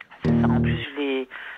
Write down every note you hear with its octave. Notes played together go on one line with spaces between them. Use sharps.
D#2 A#2